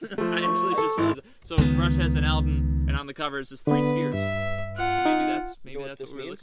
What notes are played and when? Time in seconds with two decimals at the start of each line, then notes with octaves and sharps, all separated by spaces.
0.18 F3 A3
0.43 C#6
0.78 A4
0.98 G#1 E4
1.58 C#2 D#3 B3
3.67 D3 B3 B4
4.14 G2 E5
4.76 F4 F#5
5.06 D#4